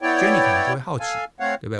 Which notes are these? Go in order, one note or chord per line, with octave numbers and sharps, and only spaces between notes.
B3 E4 C#5 D5 G5
A4 F5 G#5
A3 C4 C#5 F5 F#5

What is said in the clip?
，Jenny 可能就会好奇，对不对？